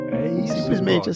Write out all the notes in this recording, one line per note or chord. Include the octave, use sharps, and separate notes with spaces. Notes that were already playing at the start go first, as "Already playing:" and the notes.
Already playing: C3 D#3 D#4 C5 C#5
A#3 C#5
D#3
D#5
C3